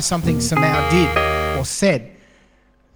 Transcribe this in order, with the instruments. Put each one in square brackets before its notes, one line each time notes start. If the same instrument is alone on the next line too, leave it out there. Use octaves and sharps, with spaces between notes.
[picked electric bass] E2 B2 A#3
[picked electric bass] C3 [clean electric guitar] G#4
[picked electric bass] D#2 [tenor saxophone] A#3
[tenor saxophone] A#3 [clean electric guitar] G4 C#5 D#5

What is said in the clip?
something Samau did or said.